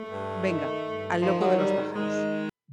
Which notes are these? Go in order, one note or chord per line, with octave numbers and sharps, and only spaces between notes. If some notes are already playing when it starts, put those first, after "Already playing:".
Already playing: A3
G2
D#3
G2
D#3 F3
F#3
G#2 G3
D#3 G#3